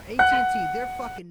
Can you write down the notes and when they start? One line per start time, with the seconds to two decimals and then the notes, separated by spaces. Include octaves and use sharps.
0.19 F#5 F#6